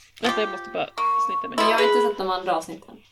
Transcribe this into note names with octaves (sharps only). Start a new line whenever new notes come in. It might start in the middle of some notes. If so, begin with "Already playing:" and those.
F3 G4
A#3 C#6
B2 E4 C6
G#4 B4